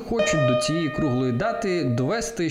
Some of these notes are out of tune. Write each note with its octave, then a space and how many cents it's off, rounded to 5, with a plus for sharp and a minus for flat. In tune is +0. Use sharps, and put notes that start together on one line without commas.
D#5 -30
D#5 -35